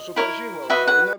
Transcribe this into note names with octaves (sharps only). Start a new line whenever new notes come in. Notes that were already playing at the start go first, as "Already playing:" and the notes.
Already playing: D#5
E4 A#4 C#5
F#4 B4 D#5 E5
F#5